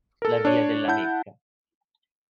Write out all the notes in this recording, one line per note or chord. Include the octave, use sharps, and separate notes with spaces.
A4 A#4
D4 C#5
E4 F#5 A5 G6